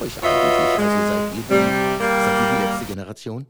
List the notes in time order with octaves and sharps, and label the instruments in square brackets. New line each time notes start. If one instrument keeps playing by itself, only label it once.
[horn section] F4 F#4 B4 C#5 D#5 E5
G#3
C3 G3
G3 A#3